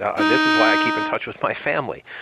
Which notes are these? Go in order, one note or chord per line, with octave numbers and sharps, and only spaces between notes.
D#4